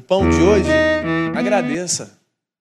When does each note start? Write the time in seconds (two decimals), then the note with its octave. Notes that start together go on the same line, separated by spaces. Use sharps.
0.20 E2
0.66 D#4
1.06 E3
1.37 B3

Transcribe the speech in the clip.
pão de hoje, agradeça.